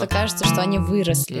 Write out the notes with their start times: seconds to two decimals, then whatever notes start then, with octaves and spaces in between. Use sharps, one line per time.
0.11 F2 F3
0.43 C#3 E3 F#3 A3
0.77 F2
1.09 C#3